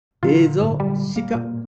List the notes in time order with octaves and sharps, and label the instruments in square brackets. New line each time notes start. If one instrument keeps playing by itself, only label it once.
[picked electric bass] A#2 D3 F#3 [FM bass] F4
[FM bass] G#2
G3
[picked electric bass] A#3
[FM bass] A#2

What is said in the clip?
埃洲西嘎，